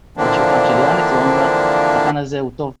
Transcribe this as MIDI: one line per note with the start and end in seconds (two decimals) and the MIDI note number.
0.17 2.10 50
0.17 2.10 52
0.17 2.10 53
0.17 2.10 58
0.17 2.10 60
0.17 2.10 62